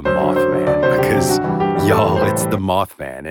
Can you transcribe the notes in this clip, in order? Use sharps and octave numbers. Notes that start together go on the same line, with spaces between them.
F#2 C5
D3 F#3
F#2 C5
D3 F#3
D2 D5
C3 F#3 C5
D2 G4
C3 F#3
G2 F#4
E3 G3
G2 G4
E3 G3
A2 A4
E3 G3
C5
A2 B4
E3 G3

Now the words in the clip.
Mothman because, y'all, it's the Mothman.